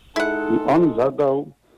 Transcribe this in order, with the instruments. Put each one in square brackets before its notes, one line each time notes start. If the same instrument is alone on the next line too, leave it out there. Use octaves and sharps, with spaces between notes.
[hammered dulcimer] G#3 [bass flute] D#4 [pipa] E4 F#5 [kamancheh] A4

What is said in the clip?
I on zadał